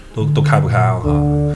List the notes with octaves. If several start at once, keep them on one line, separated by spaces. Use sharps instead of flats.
D3
A#2
D2 D3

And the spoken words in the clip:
都都开不开了哈。